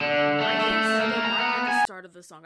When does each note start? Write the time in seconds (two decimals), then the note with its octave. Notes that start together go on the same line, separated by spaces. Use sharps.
0.01 D3
0.40 A3
0.59 A3
1.00 A#3
1.25 A#5
1.39 B3
1.68 G#5